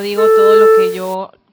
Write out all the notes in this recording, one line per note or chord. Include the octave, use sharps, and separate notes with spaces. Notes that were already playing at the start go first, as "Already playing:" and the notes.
A4